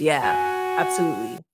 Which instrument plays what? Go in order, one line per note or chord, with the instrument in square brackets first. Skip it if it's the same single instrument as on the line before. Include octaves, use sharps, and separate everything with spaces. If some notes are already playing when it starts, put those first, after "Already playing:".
[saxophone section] F#4 [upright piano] F#5 G#5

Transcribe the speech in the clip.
Yeah, absolutely.